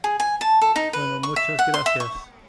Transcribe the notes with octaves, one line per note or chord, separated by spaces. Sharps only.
G#4
G#5
A5
A4
D#4
B4
C#6
E5
F#5
C6
E5
C#6